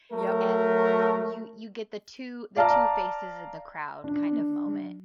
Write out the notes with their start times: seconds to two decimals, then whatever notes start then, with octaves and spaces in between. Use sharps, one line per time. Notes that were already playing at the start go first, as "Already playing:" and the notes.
0.12 F#3 A3 A#4
2.57 D5 F5 A5 A#5 F6
4.04 D4